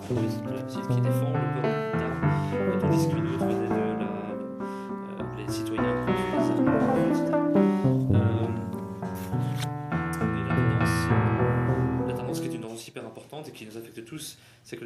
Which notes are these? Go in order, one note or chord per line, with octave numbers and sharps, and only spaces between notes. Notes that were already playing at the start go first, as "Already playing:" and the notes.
Already playing: G2
B2
A2 D4
C3
G3
B2
C4
D3
A3
E2
G2 D3
B3
G3
F#3
G2 D3
E3
A2
A1 G3
A1 A3
G3
C4
G3
G3
B1
A2
B1 B3
F#3 G3
D4
B2 E4
C4
G1 D4
A3
B3
C4
E3
D4
E3
D4
F#3 G3
G1 C3
G2
A2 F#3
F#2
G3
F#2
B2 D3
D3
E2
E2 A2
E2
B2
A2
E2
E1 A2
E2 B2
E1 C3
B3
E3